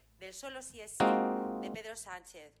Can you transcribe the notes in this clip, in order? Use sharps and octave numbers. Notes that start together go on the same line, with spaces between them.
G#3 A#3 C4 D#4 F4 F#4